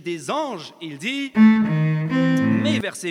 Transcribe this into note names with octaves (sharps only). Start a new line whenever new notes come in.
A3
D#3
E3 C4
A2